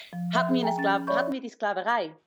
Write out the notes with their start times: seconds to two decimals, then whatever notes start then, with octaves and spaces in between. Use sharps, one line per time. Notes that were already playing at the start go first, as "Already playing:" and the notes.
0.13 F3
0.33 E5
0.50 G#4
0.63 G5 G#5 A#5
0.78 C#4 A6
1.07 C#5 D5 E5 B5 C#6 G6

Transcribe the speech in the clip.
hatten wir, eine hatten wir die Sklaverei.